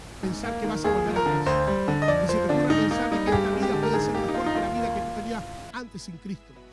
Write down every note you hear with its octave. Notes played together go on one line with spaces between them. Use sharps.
G#2
A#3
D#3
D#2 G#4
F3
A#4
D3
D2 C5
G3
D3
D#5
F2 D5
F3 C5
D3 D4
G#2 D#4
A#3 D#4
G3 D#4
G#4
G2 G4
G#3
G4
D3
A#4
G#2 G#4
A#3 G4
D#4
F3 F4
D#4
D#2 F4
A#3